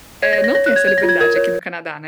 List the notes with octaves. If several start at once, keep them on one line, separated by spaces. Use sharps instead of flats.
C#5 G#6
A#6
C#5
A#6
C#5 A#6
F#6
C#5 G#6
C#5 G#6
A#6
F4
G#6
A#4 G#6
C#5